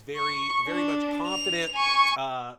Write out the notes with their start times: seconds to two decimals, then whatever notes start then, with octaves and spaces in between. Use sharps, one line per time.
0.17 C#6
0.67 D4
1.27 F7
1.74 G#5 C#6